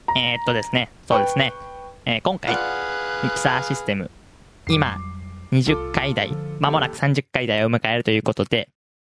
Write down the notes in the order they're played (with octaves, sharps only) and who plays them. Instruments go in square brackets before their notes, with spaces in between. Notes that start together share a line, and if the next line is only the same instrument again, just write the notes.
[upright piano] A#5
B4 G5 C#6
[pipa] F4 D5 F#5 [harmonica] G#4 B4 F5 [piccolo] F#6
[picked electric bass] F2 F#3 G3 [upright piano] D6 C7
[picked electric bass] C2 [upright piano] F4 A4 D6
[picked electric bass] D3 F3
[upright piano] D#2 G4 A4